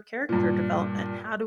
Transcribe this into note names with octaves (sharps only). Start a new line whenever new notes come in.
G2 A#2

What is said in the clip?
character development. How do